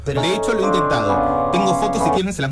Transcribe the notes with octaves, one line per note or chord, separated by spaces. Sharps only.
A3 C#4 D#4
F3 C4 D4
C#3 B3 C#4
C#3
A3 B3 C#4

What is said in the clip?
Pero de hecho, lo he intentado. Tengo fotos si quieren, se las.